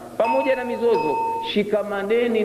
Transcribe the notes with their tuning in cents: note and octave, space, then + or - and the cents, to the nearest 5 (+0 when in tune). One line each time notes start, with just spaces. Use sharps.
A#5 -40
A#5 -45